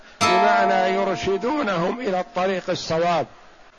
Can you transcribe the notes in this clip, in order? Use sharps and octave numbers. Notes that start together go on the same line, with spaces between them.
A#3 E4 A4 D#5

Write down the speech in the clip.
بمعنى يرشدونهم إلى الطريق الصواب